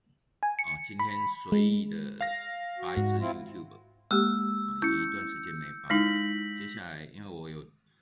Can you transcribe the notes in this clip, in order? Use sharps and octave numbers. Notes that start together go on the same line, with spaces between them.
G#5
C#7
B5
G#3
F5 A#6
F#4
G#2
C4 E4 F4
G#3 A#3 G4 E6
C#4 E4 G6 C#7
G#3 D#4 E4 A#6 B6 F#7